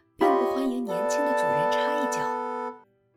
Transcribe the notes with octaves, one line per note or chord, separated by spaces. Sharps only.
F4 G4 C#5 D#5 B5
B3 A4 D5 A5